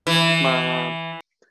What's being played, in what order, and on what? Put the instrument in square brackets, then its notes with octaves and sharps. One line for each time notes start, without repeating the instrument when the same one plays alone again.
[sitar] E3